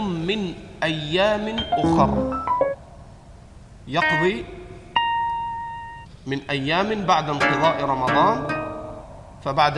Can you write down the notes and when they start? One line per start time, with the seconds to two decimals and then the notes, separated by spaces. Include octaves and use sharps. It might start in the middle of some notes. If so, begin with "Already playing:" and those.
1.58 G7
1.72 F5
1.84 E3
1.98 C#2
2.16 C4
2.32 E6
2.47 B5
2.61 C#5
4.02 D#4
4.96 A#5
7.40 A#3 C#4 D4 E4 A4 F5
7.64 F#4
8.07 A#2 D3 A3 A#3
8.49 D#4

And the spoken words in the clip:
من أيام أخر. يقضي من أيام بعد انقضاء رمضان فبعد